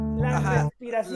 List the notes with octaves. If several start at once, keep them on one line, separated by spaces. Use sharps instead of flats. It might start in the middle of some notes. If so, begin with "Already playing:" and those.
Already playing: D2 A3
D3
D3